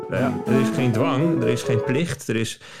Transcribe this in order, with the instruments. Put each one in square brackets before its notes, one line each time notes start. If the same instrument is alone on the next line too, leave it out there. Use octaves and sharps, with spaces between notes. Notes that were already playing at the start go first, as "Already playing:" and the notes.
Already playing: [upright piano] F#4 A4
[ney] B3
[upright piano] G#4
A4
[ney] A3 [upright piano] E4 G#4
[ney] B3 [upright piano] F#4 A4
[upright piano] E5
[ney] C#4 [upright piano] B4 D#5
[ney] E4 [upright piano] B4 D#5
[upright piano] C#5
[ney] A4 [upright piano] B4 D#5
[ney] G#4 [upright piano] C#5
[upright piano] B4
A4 C#5